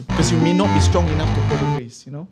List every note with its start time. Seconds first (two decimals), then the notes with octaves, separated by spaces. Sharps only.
0.09 B1
0.21 A#2
0.42 D4
0.64 G2
0.78 F2
0.92 E2
1.07 F#1
1.22 G#1
1.34 G#1
1.49 D2
1.61 D3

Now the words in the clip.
Because you may not be strong enough to hold the grace, you know?